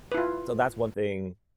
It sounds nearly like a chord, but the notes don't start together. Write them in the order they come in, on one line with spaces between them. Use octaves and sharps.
B4 E4 F4